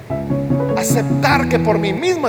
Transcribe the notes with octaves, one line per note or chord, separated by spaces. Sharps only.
C#2 E5
C#3 C#5
C#3 C#5
B4
A3 C#5
C#3
C#3
E2
E3
E3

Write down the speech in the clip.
Aceptar que por mi mismo